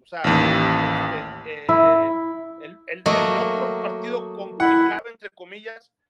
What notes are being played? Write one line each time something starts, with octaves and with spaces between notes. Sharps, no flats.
A1 D#2
E4
F#3 A3 A#3 D#5
E4 F#5